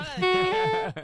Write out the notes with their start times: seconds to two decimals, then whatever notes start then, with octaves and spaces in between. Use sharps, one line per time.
0.22 F#4
0.52 A4